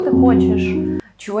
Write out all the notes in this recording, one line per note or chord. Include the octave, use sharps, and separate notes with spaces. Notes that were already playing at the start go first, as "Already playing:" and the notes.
Already playing: F#4
F2
F#3
F#3
D#4